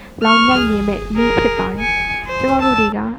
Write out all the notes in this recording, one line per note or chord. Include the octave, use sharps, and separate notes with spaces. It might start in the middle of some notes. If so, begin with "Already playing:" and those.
C#6 F6
G#4
G#4 A#4
G#5 C#7
C5
A5 E6